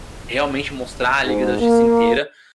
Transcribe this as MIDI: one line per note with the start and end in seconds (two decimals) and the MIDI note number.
1.25 1.53 44
1.58 2.15 58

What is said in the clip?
realmente mostrar a Liga da Justiça inteira,